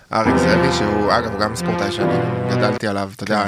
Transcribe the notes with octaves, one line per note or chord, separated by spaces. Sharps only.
F1 E2 C3 F3 G3
F3
F2 B2 E3 G3 D4 F4
B2